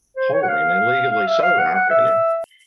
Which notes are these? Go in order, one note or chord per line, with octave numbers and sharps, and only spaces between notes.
C5
C#5
F#5
F5
F5
E5
F5
F#5
F#5
E5